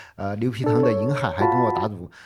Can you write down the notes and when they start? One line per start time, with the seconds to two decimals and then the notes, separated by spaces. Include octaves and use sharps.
0.64 D4 A4
0.83 C#5
1.40 F4 F#4 A5 B5